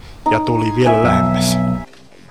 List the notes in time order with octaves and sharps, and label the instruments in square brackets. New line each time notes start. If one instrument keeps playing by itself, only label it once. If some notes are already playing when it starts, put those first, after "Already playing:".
[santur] D#4
E5 G#5 E6
[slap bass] B1 F2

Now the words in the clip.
ja tuli vielä lähemmäs.